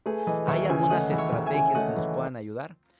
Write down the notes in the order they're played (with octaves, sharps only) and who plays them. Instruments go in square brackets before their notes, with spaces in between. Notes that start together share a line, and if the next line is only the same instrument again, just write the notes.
[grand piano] A3 [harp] G#4 B4
[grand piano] E3 [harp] B4 D#5
[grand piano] D#2 [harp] C#5 E5
[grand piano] C#3 [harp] E5 G#5
[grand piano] A3 [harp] D#5 F#5
[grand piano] E3
[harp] C#5 E5
[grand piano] D#2
[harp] E5 G#5
[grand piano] C#3
[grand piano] A3 [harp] D#5 F#5
[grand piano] E3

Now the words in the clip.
¿Hay algunas estrategias que nos puedan ayudar?